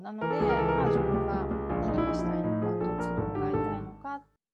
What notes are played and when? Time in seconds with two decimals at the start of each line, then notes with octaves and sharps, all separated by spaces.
0.21 E3 A#4
0.31 A4
0.40 C#2 G#4
0.49 A#4
0.58 E3 A4
0.68 A#4
0.77 C3 A4
0.86 G#4
0.95 C#2 G4
1.14 C#2
1.33 C#2
1.51 C#2
1.69 A#1 F4
1.88 A#1 D#4
1.98 E4
2.07 A#1 D#4
2.19 E4
2.24 F3 D#4
2.43 A2 D#4
2.62 F3 G#4
2.80 A#1 A4
2.98 A#1 A#4
3.17 G#1 A4
3.35 D3 G4
3.54 G#1 A4